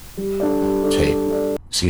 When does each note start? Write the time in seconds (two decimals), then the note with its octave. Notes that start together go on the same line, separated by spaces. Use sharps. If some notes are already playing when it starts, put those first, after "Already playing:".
0.17 G3
0.40 D4 A4 D5
0.61 G3
0.83 D4 A4 D5
1.04 G3
1.26 D4 A4 D5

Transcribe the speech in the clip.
Tape. See